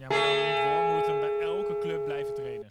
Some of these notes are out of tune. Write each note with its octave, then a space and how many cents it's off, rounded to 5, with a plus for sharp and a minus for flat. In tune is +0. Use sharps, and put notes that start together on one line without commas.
A3 +30 G#4 +0